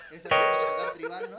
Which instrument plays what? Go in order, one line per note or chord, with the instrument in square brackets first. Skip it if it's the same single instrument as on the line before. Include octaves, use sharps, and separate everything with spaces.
[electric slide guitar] A#4 B4 C#5 D#5 G5